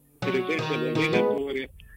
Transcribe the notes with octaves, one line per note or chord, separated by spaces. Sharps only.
F#3
D#3
D#3
G#3 B3